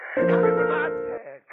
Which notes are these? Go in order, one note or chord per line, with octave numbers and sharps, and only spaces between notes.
F3 A#3 D4 C5
A#4
A4
A#4